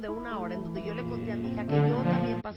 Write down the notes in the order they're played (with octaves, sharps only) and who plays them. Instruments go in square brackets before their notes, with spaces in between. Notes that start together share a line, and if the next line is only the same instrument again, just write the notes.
[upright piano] E4
A3
E3
E3
A#2
A#2
C4
[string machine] D3 [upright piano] A3
[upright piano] A#2
[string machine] F3
[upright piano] A#2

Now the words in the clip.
de una hora en donde yo le conté a mi hija que yo también pasé